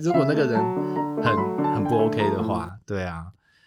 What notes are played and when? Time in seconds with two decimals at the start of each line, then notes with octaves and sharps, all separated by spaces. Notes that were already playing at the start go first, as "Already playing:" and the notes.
0.10 F5
0.14 C#3 E5
0.34 A3
0.55 F#3 A5
0.76 D3
0.96 D3 A#5
1.17 A3
1.26 C6
1.37 F#3 B5
1.58 D3
1.64 A5
1.79 D3
1.85 G5
1.92 G#5
1.99 A3
2.19 F3 A#5
2.40 A2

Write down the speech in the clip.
如果那个人 很很不 OK 的话，对啊，